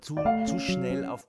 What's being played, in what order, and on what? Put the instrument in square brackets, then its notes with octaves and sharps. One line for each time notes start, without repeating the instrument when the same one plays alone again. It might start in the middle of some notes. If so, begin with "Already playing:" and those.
[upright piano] D5
[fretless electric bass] A3 [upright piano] F5
[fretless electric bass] C#4
F#3
C#4